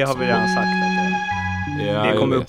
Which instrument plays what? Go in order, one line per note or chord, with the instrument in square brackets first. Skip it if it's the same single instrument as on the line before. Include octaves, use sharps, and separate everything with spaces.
[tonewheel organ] F#3 [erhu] G#5
[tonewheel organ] F#2 B5
D3
A#2 F3 B3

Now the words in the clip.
har vi redan sagt att det är. Ja, det kommer upp vet.